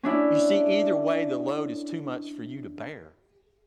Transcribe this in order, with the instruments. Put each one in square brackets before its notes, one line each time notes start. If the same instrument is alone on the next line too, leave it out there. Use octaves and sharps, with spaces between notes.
[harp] C#4 D4 E4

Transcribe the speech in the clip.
You see, either way, the load is too much for you to bear.